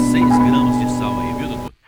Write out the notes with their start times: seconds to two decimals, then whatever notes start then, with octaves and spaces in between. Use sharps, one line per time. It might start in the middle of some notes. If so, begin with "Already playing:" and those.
Already playing: B2 B3 D4 B5
0.21 B5
0.30 G#5
0.39 B5